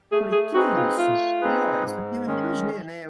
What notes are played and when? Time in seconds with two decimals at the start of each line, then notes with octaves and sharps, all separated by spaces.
0.12 A3 G#4
0.32 G#4
0.54 C4 D#4 F#4 G#4 B4
0.77 F4
0.97 A3 F4
1.41 C4 D#4 G#4 B4
1.84 G#2
2.27 D#3 G#3 C#4